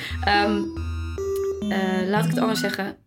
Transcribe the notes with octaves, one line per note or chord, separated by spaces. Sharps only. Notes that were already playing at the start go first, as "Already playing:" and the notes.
E2
E4
E2
G4
G#3
E3
B3
F#6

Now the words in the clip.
Ehm, eh, laat ik het anders zeggen.